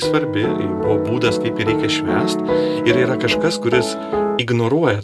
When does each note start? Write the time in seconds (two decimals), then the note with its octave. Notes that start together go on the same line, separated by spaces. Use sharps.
0.02 D#3 B4
0.43 F#3 A3 A4
0.79 A4
0.84 D#3 B4
1.26 F#3 A3 B4
1.66 D#3 A4
2.07 F#3 A3
2.48 D#3 B4
2.90 F#3 A3 C#5
3.31 G#3 B4
3.72 C#4 E4 A4
4.12 G#3 G#4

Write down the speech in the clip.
svarbi, buvo būdas, kaip jį reikia švest ir yra kažkas, kuris ignoruoja